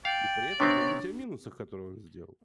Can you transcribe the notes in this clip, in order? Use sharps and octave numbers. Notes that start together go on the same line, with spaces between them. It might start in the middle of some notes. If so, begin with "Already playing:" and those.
D5 F5 G5
C3 B3 C4 D4 C#5